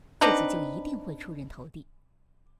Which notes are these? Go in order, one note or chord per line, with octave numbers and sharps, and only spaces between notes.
C4 D4 D#4 B4